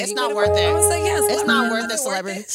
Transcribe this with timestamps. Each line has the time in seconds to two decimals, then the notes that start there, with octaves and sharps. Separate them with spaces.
0.10 G#4
0.42 F2 D#5
1.47 A#3 F6 G6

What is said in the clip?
It's You not could've- worth it. I was like, yes. it's not worth it, celebrity.